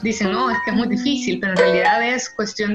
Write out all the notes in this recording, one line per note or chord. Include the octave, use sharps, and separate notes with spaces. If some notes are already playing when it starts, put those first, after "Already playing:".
F#4
B5 A#6
B3
A3 B4 D5
G#5 A5 A#6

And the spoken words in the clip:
dicen, no, es que es muy difícil, pero en realidad es cuestión